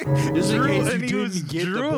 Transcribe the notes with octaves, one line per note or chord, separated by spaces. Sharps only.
D#1 A1 C#3 D#4 G#5 B6
D#6
A5 C#6 G6